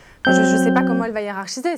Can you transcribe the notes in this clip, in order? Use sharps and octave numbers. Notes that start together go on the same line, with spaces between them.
F#3 C4 G6